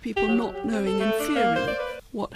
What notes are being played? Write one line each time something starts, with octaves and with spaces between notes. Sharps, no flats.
G4
F#3
G4
C4
A4
A3
D4
A#3
C5
D5
B4